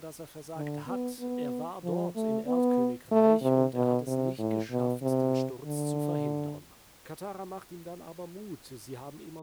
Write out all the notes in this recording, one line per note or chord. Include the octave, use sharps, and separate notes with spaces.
D3
B3
B3
F3
A3
B3
A3
C3
B2
C3
A2
B2
C3
D3